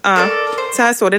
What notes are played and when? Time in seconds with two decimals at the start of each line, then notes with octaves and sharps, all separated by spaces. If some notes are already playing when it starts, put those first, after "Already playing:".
0.16 A4 A#4 C5 D5
0.58 C5